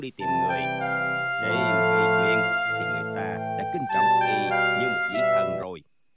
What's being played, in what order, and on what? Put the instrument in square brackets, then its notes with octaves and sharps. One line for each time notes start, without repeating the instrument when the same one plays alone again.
[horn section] C3 E3 G3 A5
G5
F5
A2 F3 A3
A2 E3 A3
G5
B2 G3 A5
G5
F5
B2 G3 E5